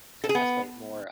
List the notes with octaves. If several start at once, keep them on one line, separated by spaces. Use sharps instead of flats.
A4
G#4
B3